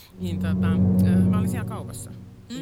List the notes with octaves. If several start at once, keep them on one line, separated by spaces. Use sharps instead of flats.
G1 F#2 A#2 F#3